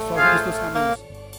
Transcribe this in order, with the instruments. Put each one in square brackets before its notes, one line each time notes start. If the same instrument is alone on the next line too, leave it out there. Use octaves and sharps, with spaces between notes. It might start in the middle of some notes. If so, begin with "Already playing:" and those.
Already playing: [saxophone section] A3
[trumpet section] F4 G#4 C5 F5
[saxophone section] A#3